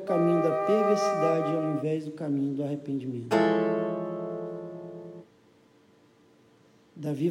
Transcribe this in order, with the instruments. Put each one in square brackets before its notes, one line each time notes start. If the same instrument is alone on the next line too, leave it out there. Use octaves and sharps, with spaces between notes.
[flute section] G4 D#5
[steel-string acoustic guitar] E3 F3 G#3 A4 C#5 E5